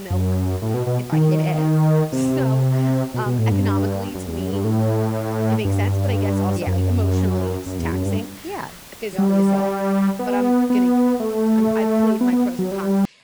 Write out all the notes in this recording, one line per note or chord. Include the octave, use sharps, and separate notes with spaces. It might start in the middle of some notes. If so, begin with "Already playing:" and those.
F#2
A2
B2
B2
D#3
C3
B2
B2
A2
G2
F#2
E2
F#2
G2
A2
G2
F#2
F#2
E2
F#2
G2
G3
B3
B3
A3
B3
B3
F#3
G3